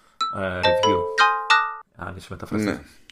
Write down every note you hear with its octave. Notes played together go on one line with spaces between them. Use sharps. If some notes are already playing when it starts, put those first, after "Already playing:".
E6
C5 D#5 A5
A4 B5
G#5 C6 D#6 F6 G6 A#6
A5 D6 D#6 F6 F#6 A#6